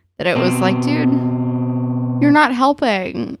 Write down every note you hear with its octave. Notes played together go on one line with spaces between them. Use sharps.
B2 C4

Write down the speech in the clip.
that it was like, dude, you're not helping.